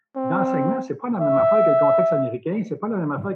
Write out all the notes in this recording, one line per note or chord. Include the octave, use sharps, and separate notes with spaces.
C4
E5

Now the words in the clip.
d'enseignement, c'est pas la même affaire que le contexte américain, c'est pas la même affaire